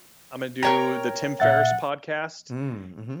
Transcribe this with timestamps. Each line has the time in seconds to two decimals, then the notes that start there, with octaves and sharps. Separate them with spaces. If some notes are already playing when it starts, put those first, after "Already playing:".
0.63 A#4 C#5 G5 A#5
1.40 A#2 E5 F#5 A6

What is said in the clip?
I'm going to do the Tim Ferriss podcast mm, mm-hmm.